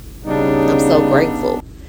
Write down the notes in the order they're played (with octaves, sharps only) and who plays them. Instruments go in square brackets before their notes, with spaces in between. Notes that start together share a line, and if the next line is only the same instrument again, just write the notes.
[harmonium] C#3 G3 D#4 [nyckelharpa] B3 D4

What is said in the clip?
I'm so grateful